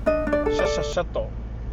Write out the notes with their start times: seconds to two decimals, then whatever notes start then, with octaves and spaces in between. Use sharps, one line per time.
0.06 D4 D#5
0.27 D4
0.33 D5
0.46 A4
0.59 D5
0.65 A4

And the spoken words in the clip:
シャッシャッシャッと